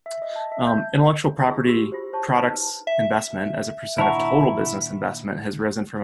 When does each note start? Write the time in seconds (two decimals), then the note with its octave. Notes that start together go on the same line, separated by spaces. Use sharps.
0.06 E5
0.22 D#5
0.36 A5
0.52 E5
0.67 G6
1.47 D4 E4 G#4 C#6 D#6
1.66 F#4 G4 C6 C#6 E6
1.92 F4 G4 C5
2.13 C5 C#5 A5 C#6
2.35 D#4 B4 A5
2.87 E5
3.98 A#2 D#3 D4 E4 F#5 A5 A#5 C#6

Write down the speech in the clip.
um, intellectual property products investment as a percent of total business investment has risen from